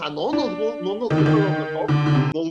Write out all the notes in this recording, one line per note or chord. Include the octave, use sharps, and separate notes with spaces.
D4
D#3
D3
D#3
D3
D3
C3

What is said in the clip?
a no nos, no nos gustan los resorts, nos